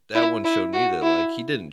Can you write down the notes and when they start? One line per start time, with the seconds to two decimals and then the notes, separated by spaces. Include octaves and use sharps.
0.15 E4
0.44 E4
0.73 F#4
1.03 E4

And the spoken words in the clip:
that one showed me that, like, he didn't